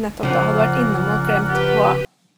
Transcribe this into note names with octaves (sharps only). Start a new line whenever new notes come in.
C#3 F3 A#4 D5 F#5
G4 B4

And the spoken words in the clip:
nettopp da hadde vært innom og klemt på